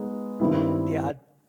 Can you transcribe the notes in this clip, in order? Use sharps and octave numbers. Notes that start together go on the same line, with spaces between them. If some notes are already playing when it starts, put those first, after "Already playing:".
Already playing: G#3 B3 D#4
G2 D#3 G3 C4 E4